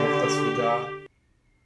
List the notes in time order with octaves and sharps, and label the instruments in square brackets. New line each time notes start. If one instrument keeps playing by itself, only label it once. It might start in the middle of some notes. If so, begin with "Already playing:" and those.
Already playing: [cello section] D3 [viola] G4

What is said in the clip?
noch, dass wir da